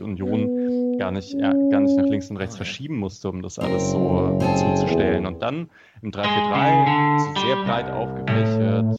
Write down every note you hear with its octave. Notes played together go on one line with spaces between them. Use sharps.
B3
C#4
F#1 C4 A#4
C4 G#4 A4
E2
G#3
C#3
D3
G3
C2
A2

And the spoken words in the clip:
Union gar nicht, ja, gar nicht nach links und rechts oh, verschieben musste, um das alles so zuzustellen. Und dann im 3-4-3 so sehr breit aufgefächert,